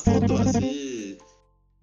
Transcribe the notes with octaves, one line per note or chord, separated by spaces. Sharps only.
G#1 G2 A#3
C4
A#3
C4
A#3
C4
A#3
C4